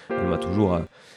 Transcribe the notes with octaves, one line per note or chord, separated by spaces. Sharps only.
A#3 F4 G4 C5